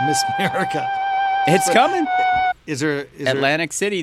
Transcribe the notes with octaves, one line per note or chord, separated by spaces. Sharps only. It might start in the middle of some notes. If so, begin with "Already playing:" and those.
Already playing: G5
G5
F#5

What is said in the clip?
Miss America. It's so- coming. Is there is there- Atlantic City.